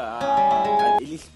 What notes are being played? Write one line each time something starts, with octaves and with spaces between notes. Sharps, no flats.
C#4
G3
E4
G#3
G#5